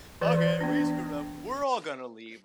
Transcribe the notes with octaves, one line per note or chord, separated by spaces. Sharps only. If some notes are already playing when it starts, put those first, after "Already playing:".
E3 B4 D5
B3 D4